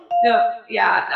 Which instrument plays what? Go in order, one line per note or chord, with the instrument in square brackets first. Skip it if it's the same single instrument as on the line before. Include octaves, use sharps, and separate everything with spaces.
[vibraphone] F5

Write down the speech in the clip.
No, yeah.